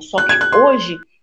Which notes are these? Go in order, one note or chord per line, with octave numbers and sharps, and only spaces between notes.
F#6
G#6
F#6
C6